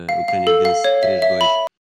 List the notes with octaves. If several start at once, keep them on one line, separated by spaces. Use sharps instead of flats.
F5
F5
A4
F5
C#5
E5
E5
B5